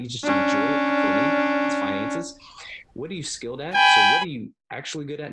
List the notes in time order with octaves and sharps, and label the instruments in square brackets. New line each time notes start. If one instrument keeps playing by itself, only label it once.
[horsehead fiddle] C#4 D4
[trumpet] G5 [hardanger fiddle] G#5 B5